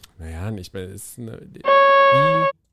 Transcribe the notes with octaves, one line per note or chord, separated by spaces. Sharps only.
C#5